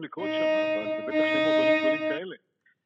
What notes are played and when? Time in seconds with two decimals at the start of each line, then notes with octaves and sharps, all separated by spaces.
0.21 D#4
1.12 D#4